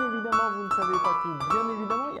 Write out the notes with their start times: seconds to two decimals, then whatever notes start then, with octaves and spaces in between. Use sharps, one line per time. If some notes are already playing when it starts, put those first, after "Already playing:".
Already playing: D6 F#6
0.32 C#6 E6
0.71 E6
0.82 D6
0.93 C#6
1.04 B5 D6
1.40 D6
1.50 C#6 E6
1.90 C#6 E6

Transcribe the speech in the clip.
évidemment, vous ne savez pas tout, bien évidemment, il y